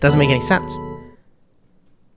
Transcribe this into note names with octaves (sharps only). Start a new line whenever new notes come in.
D#2 B2 F#3 G#3 A4 B5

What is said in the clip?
Doesn't make any sense.